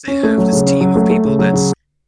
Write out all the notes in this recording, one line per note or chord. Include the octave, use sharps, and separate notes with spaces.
C#4
A3
F#3
C#3
C#4
F#3
A3
A3
C#3
F#3
C#3